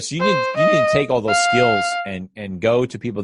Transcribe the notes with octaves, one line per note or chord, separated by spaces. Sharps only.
C5
D#5
F5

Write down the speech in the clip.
So you need you need to take all those skills and and go to people